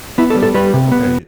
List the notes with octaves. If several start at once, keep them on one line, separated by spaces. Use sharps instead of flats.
B3 E4
A4
G3
A4
G3 B4
C3
B3